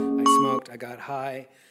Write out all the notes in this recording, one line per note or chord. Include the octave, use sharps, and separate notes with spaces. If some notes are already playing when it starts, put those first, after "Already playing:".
Already playing: A#3 C#4 G#4
C#6